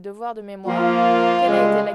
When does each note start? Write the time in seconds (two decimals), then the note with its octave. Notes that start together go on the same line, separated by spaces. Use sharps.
0.67 F3 A#3 F4
1.48 C#3 G3 G#3